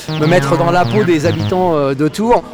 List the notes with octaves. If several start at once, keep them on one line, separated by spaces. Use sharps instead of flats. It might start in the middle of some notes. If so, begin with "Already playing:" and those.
D#3
C#3
A#2
C3
G#2
G#2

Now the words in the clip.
me mettre dans la peau des habitants euh, de Tours.